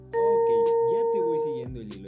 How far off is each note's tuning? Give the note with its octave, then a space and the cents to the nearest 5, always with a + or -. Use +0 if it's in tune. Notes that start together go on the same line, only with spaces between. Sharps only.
A#4 -15 A#5 -30